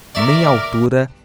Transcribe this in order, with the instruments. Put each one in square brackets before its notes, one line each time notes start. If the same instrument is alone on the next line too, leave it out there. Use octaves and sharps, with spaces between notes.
[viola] A#4 D6 [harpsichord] D5 E5